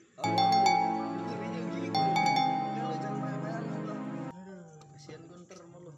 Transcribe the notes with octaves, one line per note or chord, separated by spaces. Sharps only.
A2 F3 A3 C#4 E4 G#5
G5
G5
G#5
C#3 E3 G#3 C4 D#4 G5
G#5
G#5
G5